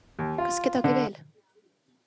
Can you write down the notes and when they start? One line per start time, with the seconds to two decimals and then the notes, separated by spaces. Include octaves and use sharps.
0.19 D#2
0.38 F4
0.84 D3